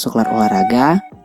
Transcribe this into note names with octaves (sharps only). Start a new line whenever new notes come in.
F#5